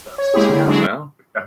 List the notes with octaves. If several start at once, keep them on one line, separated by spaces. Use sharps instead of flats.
C#5
G#3 A#3 E4 G4 G#4
D3
F#3 G#3 D4 E4 G#4